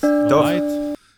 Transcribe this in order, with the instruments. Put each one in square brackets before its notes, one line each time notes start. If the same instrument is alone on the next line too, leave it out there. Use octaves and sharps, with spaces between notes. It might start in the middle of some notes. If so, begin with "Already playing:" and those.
[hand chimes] D4 D5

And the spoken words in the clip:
טוב. בבית?